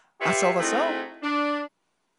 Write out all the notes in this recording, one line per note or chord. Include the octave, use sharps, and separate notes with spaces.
F4 G4 B4 C#5 E5
A3 C4 D#4 E4 F#4 G#4
D4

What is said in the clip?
a salvação.